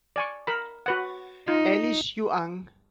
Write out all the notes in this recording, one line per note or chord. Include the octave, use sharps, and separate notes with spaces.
D5 G#5 C#6
A#4 B5
F#4 B4 F#5
D#4 F4